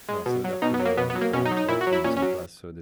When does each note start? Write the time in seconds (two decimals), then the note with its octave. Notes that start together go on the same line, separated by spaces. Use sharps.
0.09 G#3
0.26 B2
0.44 F#3
0.62 B2 D#4
0.74 B3
0.80 F#3
0.85 A#3
0.97 B2 B3
1.10 B3
1.15 F#3
1.21 A#3
1.33 B2 C#4
1.45 D#4
1.51 F#3
1.57 D#4
1.68 A#2 E4
1.81 F#4
1.87 F#3
1.92 E4
2.04 A#2 C#4
2.17 C#4
2.22 F#3